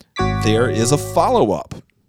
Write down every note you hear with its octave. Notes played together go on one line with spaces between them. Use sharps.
G#1 F#4 C#5 D6 B6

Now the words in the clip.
there is a follow up